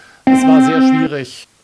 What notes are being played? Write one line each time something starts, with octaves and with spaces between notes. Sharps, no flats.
C4